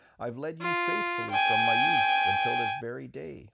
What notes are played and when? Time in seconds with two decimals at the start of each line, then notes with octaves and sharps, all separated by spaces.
0.61 F4
1.30 G5 G#5